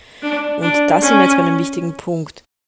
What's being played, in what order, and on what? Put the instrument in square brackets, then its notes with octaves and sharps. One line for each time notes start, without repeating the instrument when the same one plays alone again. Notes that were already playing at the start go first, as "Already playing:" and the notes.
[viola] D4
D4
C#4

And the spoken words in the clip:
Und da sind wir jetzt bei einem wichtigen Punkt.